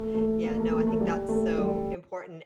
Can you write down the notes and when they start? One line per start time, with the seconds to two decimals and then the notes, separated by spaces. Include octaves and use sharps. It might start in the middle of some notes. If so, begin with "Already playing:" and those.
Already playing: A3
0.14 A3
0.44 A#3
0.58 A3
0.73 A3
0.87 A3
1.01 G3
1.29 A3
1.58 G3